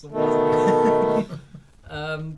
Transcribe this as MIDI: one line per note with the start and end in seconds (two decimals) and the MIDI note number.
0.11 1.18 47
0.11 1.18 51
0.11 1.18 57